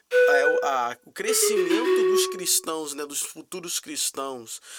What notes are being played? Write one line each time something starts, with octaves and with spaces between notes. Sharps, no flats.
B4
A4
G#4
F#4
E4
F#4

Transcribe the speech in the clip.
é, o, a- o crescimento dos cristãos, né, dos futuros cristãos,